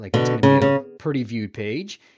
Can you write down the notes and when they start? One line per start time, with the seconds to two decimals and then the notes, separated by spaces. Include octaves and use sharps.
0.14 B2 D3
0.43 C#3
0.62 C#3